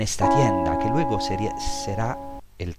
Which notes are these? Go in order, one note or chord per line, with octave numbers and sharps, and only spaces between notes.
C#4 E4